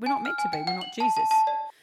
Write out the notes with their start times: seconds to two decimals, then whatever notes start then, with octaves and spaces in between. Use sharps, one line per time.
0.06 G#5
0.25 F6
0.38 G#5
0.53 G5
0.67 F#5
0.81 F#7
1.00 A5
1.17 A5
1.31 A5
1.47 D5